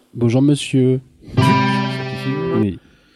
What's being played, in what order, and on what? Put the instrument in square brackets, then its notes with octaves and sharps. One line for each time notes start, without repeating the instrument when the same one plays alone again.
[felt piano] C3 [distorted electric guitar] G4 B5